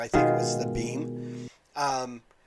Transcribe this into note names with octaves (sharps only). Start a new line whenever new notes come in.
B2 D#3 G#3 F4